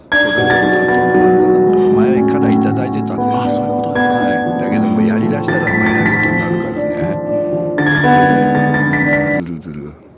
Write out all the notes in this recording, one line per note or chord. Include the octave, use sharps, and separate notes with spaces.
D4 G#6
B2
A6
F#3
B3 A6
F#3
F#3
G#3
A2
C#4
A2
A2
A2
B3
D4
B3
B3 G#6
D4
F3
A2
A3
F3
F3 A6
B6
A2
A6
F3
B6
F3
F3
D4
F3
D4
F3
D3 A6
G#6
A6
B3
G#3
D3 A6
A6
B3
B6
D4
B6